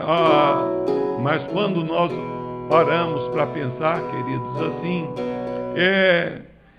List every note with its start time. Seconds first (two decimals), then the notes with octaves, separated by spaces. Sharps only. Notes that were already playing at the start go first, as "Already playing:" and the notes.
0.17 F#4
0.26 B2 F#3 A3 E4
0.87 C#3 F#3 B3 G#4
1.48 E3 A3
2.09 B2 G#3 B3
2.71 B2 A3 B4
3.32 B2
3.38 A3
3.94 B2 G#3 B3
4.55 D3 G#3 B3
5.16 B2 F#3 B3 C#5
5.47 B4